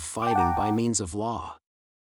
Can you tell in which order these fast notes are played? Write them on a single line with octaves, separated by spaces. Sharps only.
D6 G5 A5 F#5 A#5